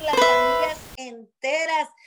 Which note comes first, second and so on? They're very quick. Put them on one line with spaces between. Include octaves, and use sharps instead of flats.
C5 B4 E5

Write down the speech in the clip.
las familias enteras,